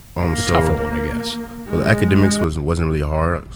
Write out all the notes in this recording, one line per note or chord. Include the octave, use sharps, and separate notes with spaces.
A#3
G#3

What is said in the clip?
Um, the so- tougher one, I guess. So the academics was wasn't really hard.